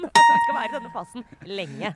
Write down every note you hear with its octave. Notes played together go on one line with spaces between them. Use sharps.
A#5